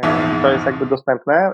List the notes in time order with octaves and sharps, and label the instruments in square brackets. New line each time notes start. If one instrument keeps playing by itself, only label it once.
[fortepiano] A#1 E2 G#2 F3 E5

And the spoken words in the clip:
I to jest jakby dostępne.